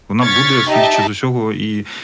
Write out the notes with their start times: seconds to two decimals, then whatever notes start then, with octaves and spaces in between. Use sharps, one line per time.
0.22 C#6 F6 G#6 A6 B6
0.70 D#4 G4 D#5 E5 A5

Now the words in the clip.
Вона буде, судячи з усього, і